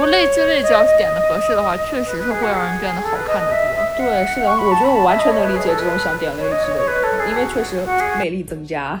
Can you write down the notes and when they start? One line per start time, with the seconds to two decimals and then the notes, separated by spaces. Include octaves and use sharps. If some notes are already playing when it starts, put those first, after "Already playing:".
Already playing: C#5
0.62 D#5
0.85 D#5
2.05 B4
2.18 B4
2.30 G#4
2.42 F#4
2.54 G#4
3.02 A4
3.15 B4
3.27 D#5
3.38 D#5
3.51 E5
3.75 E5
3.99 F#5
4.46 C#6
4.58 B5
4.71 A5
4.83 B5
4.95 A5
5.07 E5
5.18 D#5
5.31 C#5
5.43 B4
5.55 G#4
5.68 A4
5.78 B4
6.39 C#5
6.51 D#5
6.63 C#5
6.76 C#5
6.87 B4
7.03 A4
7.19 G#4
7.36 F#4
7.84 F#4
8.00 G#4